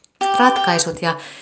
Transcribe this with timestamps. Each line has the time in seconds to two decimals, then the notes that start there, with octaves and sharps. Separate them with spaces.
0.21 G4
0.56 G5